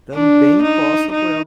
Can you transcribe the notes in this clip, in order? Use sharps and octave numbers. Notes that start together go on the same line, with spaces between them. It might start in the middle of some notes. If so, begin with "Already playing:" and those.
D4
D#4
D#4